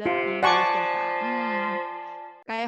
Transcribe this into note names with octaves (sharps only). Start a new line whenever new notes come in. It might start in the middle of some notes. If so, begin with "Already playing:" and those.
C3 F4
F3 D5 F#5 G#5 A5 C#6 D6